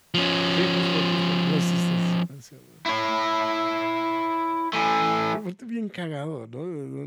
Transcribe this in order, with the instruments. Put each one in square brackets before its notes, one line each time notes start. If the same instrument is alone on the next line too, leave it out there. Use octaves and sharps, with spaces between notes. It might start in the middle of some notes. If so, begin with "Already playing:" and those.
[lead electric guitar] F3 C#4
[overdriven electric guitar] E4 C#5
E3 A3